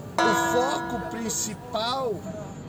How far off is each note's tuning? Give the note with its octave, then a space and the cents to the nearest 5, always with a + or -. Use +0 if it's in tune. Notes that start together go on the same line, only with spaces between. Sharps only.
B3 -45 E4 +25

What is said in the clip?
o foco principal